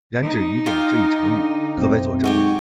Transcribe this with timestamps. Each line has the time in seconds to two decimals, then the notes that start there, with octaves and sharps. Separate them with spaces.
0.25 D#4
0.66 F4 G4 F5
1.23 D3
1.78 F#2 B2 A3 C4
2.24 G#3 D#4 F#4 G4 C#5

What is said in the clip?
燃指于鼎这一成语，可谓佐证。